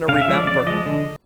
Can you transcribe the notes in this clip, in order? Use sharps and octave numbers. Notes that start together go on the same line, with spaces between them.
C#3 F5
E5
F3 G#3
D5
C#3 D5
F3 G#3 D#5
D3